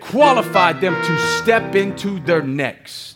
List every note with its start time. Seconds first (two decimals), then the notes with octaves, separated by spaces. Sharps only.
0.20 E3 A#3 F4 D5
0.55 C3 E5
0.88 E3 A#3 F4 A#4
1.22 E2
1.57 C3 E3 G3
1.90 E2
2.25 C3 E3 G3